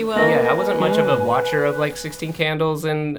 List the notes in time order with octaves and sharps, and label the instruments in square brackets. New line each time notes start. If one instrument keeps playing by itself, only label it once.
[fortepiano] A#3 A#4 [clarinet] B4 [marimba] D#5 A#6 [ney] G#5